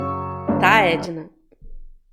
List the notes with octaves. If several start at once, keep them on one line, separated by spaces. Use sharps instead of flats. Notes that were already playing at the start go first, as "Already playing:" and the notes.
Already playing: F#2 C#3 F#3 C#6 E6
G1 G2 F#3 A#3 D4